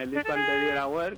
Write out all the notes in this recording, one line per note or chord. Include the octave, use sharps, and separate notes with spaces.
D4
A4
G#4